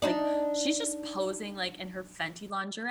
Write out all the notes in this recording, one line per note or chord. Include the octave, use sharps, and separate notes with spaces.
D4 D#4 D5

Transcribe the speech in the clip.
Like she's just posing like in her Fenty lingerie.